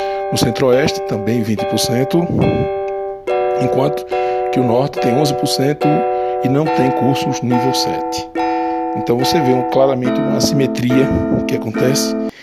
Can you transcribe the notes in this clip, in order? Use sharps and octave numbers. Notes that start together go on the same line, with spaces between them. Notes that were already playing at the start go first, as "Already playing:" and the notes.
Already playing: G4 D5 G5
G4 D5 G5
G4 D5 G5
G4 D5 G5
F#4 B4 D5 F#5
F#4 B4 D5 F#5
F#4 B4 D5 F#5
F#4 B4 D5 F#5
E4 B4 F#5 A5
E4 B4 F#5 A5
E4 B4 F#5 A5
E4 B4 F#5 A5
A3 C4 E4 A4 E5
A3 C4 E4 A4 E5
A3 C4 E4 A4 E5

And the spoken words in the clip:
No Centro-Oeste, também 20%, enquanto que o Norte tem 11% e não tem cursos nível 7. Então você vê um, claramente uma assimetria que acontece